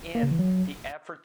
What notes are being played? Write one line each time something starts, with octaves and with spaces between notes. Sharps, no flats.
A#3
C#3
E3
F#3